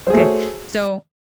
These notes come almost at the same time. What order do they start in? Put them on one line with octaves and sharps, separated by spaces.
C5 G#4 A3 F#4 C#5